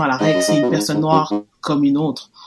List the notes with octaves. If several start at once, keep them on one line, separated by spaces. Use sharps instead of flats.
G#2 D#5
F#2
G#2
B2
F#2
G#2
G#2
F#2
G#2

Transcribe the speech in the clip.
à la règle, c'est une personne noire comme une autre.